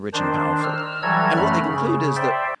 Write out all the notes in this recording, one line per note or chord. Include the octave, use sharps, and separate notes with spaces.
D#3 D4 C5
E6 F6
E3 F#3 G3 A4 A#5 G#6
F#2 E3 A3 B5 F6
C#3
C5 D5 E5 G5